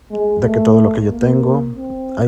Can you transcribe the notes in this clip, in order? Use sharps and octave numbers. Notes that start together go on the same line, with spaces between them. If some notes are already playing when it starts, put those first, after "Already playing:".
G#3
A3
A#3
C4